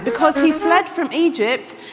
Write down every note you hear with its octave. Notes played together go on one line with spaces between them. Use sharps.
A#4
F#5
C#4
D#4
G#4